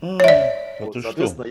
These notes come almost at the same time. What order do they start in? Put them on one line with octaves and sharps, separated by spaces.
C#5 E5 D5